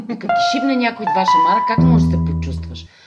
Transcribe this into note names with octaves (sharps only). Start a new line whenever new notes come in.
F5
A5
B5
E2